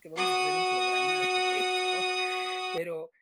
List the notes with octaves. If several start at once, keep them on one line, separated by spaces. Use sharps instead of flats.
F#4 D#6